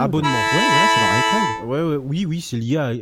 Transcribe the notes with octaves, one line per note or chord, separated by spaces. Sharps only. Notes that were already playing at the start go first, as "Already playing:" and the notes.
E4 A4 B5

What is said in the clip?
abonnement. Ouais, voilà, c'est dans iCloud. Ouais, ouais, oui, oui, c'est lié à.